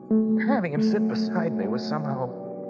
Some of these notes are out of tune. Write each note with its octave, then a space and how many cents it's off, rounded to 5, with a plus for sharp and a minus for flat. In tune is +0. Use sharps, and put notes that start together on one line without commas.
A3 -10
A3 -10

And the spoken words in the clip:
having him sit beside me, was somehow